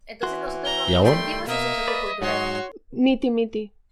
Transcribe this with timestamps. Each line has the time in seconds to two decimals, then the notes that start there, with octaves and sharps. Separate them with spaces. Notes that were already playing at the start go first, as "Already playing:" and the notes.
0.23 E3 F#4 C6
0.65 A#5 G7
1.04 D#3 G3 A3 G5 C6
1.47 B2 A#3 D#5 E5
1.88 B4 D5
2.22 G#2 F#3 F#4 C#5 C6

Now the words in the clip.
Entonces nosotros no, ¿Y no sentimos ese choque cultural. Miti, miti.